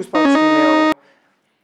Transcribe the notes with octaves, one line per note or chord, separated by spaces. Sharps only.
D#4
C#4
D#4